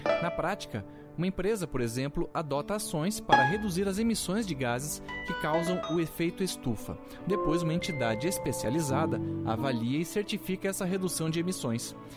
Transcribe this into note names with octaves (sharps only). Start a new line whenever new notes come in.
D5 E5
G#5
B5
B4
E4
E5
D#6
F4 C5
G1 F3 C7
G1 G2 E4
A#3 D#4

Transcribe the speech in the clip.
Na prática, uma empresa, por exemplo, adota ações para reduzir as emissões de gases que causam o efeito estufa. Depois, uma entidade especializada avalia e certifica essa redução de emissões.